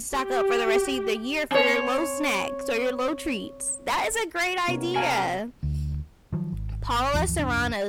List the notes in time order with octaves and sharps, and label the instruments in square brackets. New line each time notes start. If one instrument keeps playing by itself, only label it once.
[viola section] G4
[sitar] C4 C#5
[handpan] C3 B3 [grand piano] A#3 C#4
[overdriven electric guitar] C#3 A#4 [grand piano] D5 F5 A5 [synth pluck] G#5
[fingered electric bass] D2
[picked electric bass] D#3 F3 F#3
G#1
G1 D2 E3 F3
G1 C2 F2 D4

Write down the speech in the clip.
stock up for the rest of the year for your low snacks or your low treats. That is a great idea. Paula Serrano